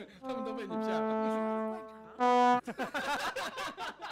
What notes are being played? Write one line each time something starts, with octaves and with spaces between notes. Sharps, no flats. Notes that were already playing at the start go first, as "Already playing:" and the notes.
C4
A3
B3